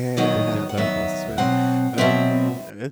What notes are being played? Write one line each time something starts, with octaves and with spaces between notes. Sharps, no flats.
D#3 F#3 B3 D#5
F#5
D#3 F#3 B3 E5
B2 F#3 C4 F#5
B2 F#3 C4 E5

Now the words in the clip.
ja, ja, ja, Fleisch Willen. Ähm, äh,